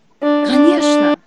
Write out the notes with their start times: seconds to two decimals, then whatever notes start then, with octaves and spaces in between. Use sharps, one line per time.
0.23 D4
0.52 D4
0.80 D4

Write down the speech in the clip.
Конечно.